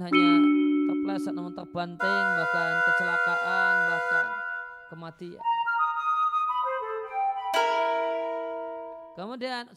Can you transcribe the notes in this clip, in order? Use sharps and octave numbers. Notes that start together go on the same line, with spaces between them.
D4 F#4 E6 C#7 D#7 G7
B4 F5
A#5
F6
D#6
D#6
D#6
B5
C5
A4
G5
B5
E4 A#4